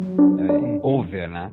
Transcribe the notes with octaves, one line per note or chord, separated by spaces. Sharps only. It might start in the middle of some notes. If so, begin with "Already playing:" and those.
Already playing: F#3
D4
D4